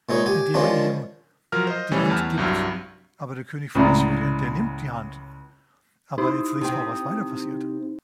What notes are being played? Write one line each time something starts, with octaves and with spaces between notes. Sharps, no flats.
A#2 G#3 D#4 C#5
G4 G#5
D#3 F3 G#3 C#4 D4 F4
F3 F#3 A#4 F6
C5 D#5
E3 G3 A3 C#4 A4
E2 A5 F6
C2 G2 F#3 E6 F6
C#2 A2 C#3 D5 A#5
D#4 E4 C5 D#6
C3 C4